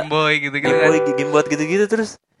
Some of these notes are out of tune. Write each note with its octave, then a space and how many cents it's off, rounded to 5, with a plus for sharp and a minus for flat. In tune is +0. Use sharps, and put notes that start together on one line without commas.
G4 -25 B4 +0